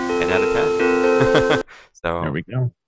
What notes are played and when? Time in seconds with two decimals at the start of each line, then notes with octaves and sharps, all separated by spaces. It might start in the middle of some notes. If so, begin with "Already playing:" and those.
Already playing: C4 F4
0.09 A4
0.28 A#4
0.33 A4
0.56 A4
0.80 C4 F4 A4 A#4
1.03 A4 C5
1.26 A4 C5